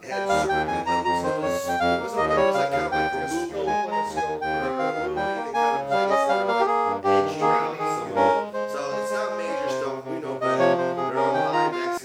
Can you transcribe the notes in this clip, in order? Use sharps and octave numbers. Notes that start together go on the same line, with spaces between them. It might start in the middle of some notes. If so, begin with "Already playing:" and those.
G3 G5
D#2 F5
D#2 G5
F2 G#5
F2 A#5
F2 A#5
D#3 C5
F2 C#5
F2
G5
F2 F5
A#3
D#2 D#5
D#5
G3 C#5
C#3 F5
D#2 F5
D#2 G5
D#2
D#2
D#2
G#3 G#5
G#3
A#5
D#2
G#5
D#2
D#2 G5
C4
D#3 F5
D#2
G3 G5
A#3
A#3 G#5
C#3
G3 F5
C#4 D#5
G3 F5
A#3 F5
G4
A#3 G#4
G2
G2 G4
D#3
A#3 G#4
D#3
D#3 G#4
G2
C#4 A#4
G#3
G#3 C5
C#3
G#3
G#3
G#3
C#4
C3
C3
C3
C3
C3 D#5
F3 C#5
C3 C5
C3 G#4
C#4 A#4
D#3 G5
F4 A#5
F4 F5